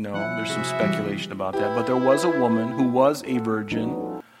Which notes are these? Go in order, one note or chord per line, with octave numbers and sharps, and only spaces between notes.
F3 G3 C#4 E4 F#5
C3 C4 F#4 G#4 E5
E3 G3
E4 G4 B4
F4 A4
F#5
F3 G3 B3 D4 D#4 F#4
B3 C#4
F4 A4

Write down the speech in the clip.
know. There's some speculation about that. But there was a woman who was a virgin